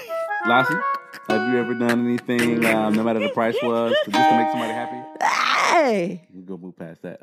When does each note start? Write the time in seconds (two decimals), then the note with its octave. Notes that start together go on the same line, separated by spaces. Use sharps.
0.09 E5
0.30 G#5
0.42 F4
0.65 B4
0.81 C#5
1.30 F#4
2.41 G2 D#3 E4
4.14 D#4 G5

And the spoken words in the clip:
Lassie, have you ever done anything, um, no matter the price was, to- just to make somebody happy? hey, You go move past that.